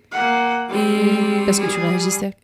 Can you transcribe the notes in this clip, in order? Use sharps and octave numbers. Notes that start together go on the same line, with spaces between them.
A#3 F#5
G3 C4
G3 G#4